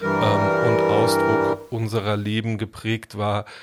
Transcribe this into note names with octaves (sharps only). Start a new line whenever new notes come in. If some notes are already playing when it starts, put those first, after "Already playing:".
G2 E3 G3 A#4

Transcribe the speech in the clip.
ähm, und Ausdruck unserer Leben geprägt war,